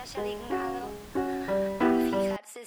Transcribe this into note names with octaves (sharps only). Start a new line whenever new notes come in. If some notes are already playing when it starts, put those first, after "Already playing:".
G#3
C#4 F#4
G#3
C#4 F#4
G3
B3 E4 G4
G3